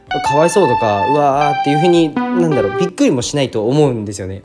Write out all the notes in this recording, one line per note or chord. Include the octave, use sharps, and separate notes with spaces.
F#5
A5
G5
B3
G4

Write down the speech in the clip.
かわいそうとかうわーっていうふうになんだろうびっくりもしないと思うんですよね。